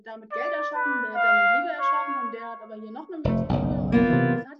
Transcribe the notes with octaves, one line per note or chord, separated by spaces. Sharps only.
D5
B4
F5
C#5
F1 A3
F#1 B1
A#3 B3 F4
C3 E3